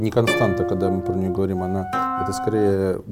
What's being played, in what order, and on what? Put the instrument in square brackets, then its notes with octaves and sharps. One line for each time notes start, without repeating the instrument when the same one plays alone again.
[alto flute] F4 [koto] D5
[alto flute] F#5
[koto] C4